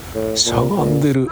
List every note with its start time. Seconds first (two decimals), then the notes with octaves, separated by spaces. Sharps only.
0.15 A2
0.45 A#2
0.77 A#2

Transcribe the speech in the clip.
しゃがんでる。